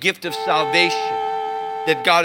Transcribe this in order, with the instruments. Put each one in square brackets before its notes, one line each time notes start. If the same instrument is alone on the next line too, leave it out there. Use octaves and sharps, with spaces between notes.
[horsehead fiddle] A4 G5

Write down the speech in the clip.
gift of salvation that God